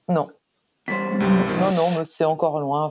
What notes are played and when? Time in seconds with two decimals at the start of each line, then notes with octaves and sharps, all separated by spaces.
0.88 E2 G3 C5 B6
1.20 C2 G2 G4
1.48 B2 D#3 F3